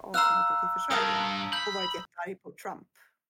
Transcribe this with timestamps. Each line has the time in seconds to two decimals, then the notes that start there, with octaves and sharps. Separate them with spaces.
0.14 F5 A#5 C6 E6 F#6
0.91 G2 A#4 F5 A5 D#6
1.53 B5 G6